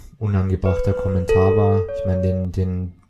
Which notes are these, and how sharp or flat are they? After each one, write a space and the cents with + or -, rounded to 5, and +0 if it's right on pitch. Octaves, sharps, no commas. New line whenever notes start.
B4 +20
A4 +20
C#5 +25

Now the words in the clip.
unangebrachter Kommentar war. Ich meine, den, den